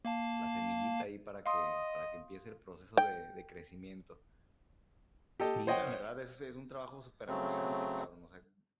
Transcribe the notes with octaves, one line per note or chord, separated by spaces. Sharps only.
A#3 F5 A5
D#5 F5 C6 D#6
G5
G4 A4 D#5
C5 C#5 D#5 F#5 G5
C#3 F#3 A3 C4